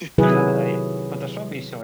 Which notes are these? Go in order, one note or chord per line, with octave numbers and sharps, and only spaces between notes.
C3 D#3 F#3 E4 G#4 B4